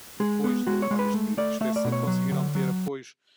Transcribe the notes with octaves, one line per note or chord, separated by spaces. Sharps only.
G#3 G#4
B3
G#3 F#4
C#5
G#3
B4
A3
A3 D5
A3 E5
D5
B2
C#5
F#3
D3
F#3